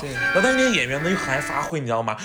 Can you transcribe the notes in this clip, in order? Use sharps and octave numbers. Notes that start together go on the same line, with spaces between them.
A#3 C#4 F#4 G5
D4 E4 F#4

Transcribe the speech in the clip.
对然后但是那些演员呢又很爱发挥，你知道吗？